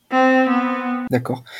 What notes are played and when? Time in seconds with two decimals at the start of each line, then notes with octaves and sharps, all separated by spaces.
0.11 C4
0.49 B3